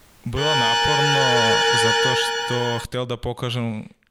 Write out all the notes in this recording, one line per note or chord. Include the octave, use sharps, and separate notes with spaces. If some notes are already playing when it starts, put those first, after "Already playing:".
A#4 G#5 F#6 A6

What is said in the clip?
Bilo naporno zato što htio da pokažem